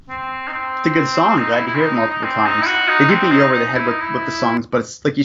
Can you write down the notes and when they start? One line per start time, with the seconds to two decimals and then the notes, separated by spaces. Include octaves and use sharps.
0.09 C4
0.48 D#4
0.52 C4
1.38 D#4
1.52 E4
1.67 E4
1.75 C4
1.81 D#4
1.95 D#4
2.10 D#4
2.24 C4
2.46 D#4
2.62 E4
2.67 F#4
2.88 D#4
3.10 C4
3.32 D#4
3.53 D#4
3.74 E4
3.88 D#4
4.01 E4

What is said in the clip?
It's a good song. Glad to hear it multiple times. They do beat you over the head with, with the songs, but it's, like you